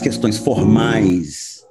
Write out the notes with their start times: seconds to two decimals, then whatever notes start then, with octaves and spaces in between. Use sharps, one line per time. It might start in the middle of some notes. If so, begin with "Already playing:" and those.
Already playing: A#1 A#2 F3 C#5
0.56 D#2 C#3 F#3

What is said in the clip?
questões formais,